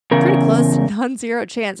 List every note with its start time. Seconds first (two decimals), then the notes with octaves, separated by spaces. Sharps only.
0.11 E2 C#3 A#4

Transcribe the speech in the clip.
pretty close to non-zero chance.